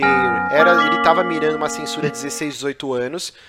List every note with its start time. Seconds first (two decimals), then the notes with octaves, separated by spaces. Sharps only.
0.02 F#2 B3 G#5 F6 A#6
0.57 A#3 C#4
0.78 D6 B6 F#7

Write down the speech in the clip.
Ayer. Era, ele tava mirando uma censura 16, 18 anos.